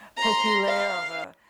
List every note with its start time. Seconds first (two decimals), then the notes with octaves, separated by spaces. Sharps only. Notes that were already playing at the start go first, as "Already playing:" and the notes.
0.17 A#5 C6
0.67 F5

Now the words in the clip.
populaires euh,